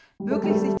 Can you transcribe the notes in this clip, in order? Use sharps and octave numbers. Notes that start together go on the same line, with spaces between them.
G3
A3
G3
A3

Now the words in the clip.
Wirklich sich